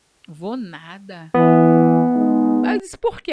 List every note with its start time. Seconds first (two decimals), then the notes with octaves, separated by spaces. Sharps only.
1.34 E3 B3
2.15 G#3 D#4